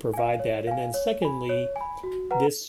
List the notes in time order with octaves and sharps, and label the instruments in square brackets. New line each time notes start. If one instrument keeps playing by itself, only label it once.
[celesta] F5 G#5
C#5
F5 G#5
C#5
G#5 B5
C#5
G#5
B5
F#4
B4 F#5 A#5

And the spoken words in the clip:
provide that. And then secondly this